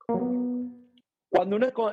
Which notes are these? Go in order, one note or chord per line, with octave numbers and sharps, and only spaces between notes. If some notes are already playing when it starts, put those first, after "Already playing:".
A#3
F#3
B3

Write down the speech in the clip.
Cuando una,